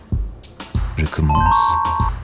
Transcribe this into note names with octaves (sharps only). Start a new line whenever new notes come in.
A5
C6
G6
A#5
C#6